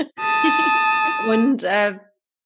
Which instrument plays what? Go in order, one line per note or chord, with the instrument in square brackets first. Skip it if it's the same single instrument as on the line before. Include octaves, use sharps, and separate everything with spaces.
[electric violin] A5 D#6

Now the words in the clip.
und äh,